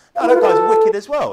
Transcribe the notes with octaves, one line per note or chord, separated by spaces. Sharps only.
F5
E4
B4
F4
A4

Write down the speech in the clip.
No, that guy's wicked as well.